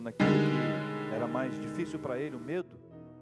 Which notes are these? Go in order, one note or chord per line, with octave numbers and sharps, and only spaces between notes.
D3 D#3 G3 G#3